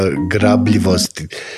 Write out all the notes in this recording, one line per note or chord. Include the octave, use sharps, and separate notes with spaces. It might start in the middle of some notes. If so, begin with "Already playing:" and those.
D4
B3
A3
G3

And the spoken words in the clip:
grabljivosti,